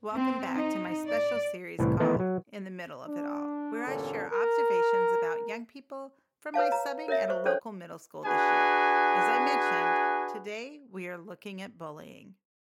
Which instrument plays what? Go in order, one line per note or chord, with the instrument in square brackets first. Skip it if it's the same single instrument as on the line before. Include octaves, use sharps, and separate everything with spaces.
[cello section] C4
D#4
D5
[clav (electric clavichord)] C2 A2 E3
D#3 E3 A3 B3 D#4 E4
F#3
[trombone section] D4
E2 G2 A#2 D3 C#4 A4
A#4
[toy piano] B4 C#5 F5 A5
A#5
A#4 C#5 D#5 E5
C5 C#6
C#4 D4 A4 C5 C#5
[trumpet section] D4 F#4 G#4 B4 G#5